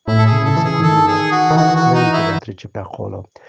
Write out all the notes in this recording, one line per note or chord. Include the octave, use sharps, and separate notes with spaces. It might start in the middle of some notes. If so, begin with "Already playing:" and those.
A2 E4
A4
G#4
C#3
A4
E3
G#4
D#3 A4
G#4
F#4
D#3
E3 F#4
F#4
D#4
E4